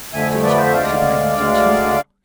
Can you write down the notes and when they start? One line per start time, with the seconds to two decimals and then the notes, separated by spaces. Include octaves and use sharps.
0.13 F2 D3 F3 A3 E5 G#5
0.43 B4 D5
0.58 C5 E5
0.73 D2 D3 G#3 D5 F5
1.34 D2 D3 G#3